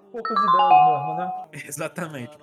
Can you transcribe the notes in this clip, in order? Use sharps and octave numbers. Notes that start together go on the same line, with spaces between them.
E6
D6
C6
G#5
F#5